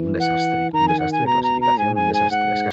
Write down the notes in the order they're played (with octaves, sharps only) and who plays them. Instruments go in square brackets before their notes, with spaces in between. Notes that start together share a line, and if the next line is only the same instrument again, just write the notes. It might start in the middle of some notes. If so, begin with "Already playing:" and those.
Already playing: [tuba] E3
[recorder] F#5
[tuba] D#3 [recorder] A#5
[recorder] G#5
F#5
G#5
[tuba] B2 [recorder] A#5
[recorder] A#5
A#5
[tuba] G#2 [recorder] G#5
[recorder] G#5
G#5
[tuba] G#2 [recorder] F#5